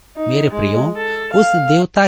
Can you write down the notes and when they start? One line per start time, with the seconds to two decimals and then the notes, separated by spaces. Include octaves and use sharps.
0.17 D#4
0.52 G#3
0.97 A4
1.34 F5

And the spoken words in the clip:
मेरे प्रियो, उस देवता